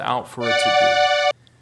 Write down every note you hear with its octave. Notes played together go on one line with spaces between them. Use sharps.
D5 F#5